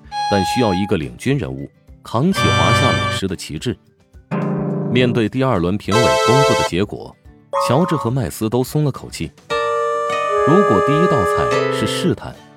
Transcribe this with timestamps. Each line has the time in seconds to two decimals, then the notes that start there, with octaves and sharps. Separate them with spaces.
0.13 G#5
2.34 G2 B2 D5 D6 G6
4.31 D3 F3 G3 G#3
5.92 A4 C5 E5
7.53 C#5 A5 A#5 C6 C#6 D#6
9.50 A#4 D5 A5
10.09 D#5 F#5
10.29 G#4
11.51 C3 A4 B4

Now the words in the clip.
但需要一个领军人物扛起华夏美食的旗帜。面对第二轮评委公布的结果，乔治和麦斯都松了口气。如果第一道菜是试探，